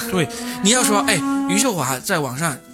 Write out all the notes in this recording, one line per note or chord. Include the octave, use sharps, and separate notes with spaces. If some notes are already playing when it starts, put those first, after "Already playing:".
Already playing: A#3
B3
C#4
C#4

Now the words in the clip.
对，你要说，哎，余秀华在网上，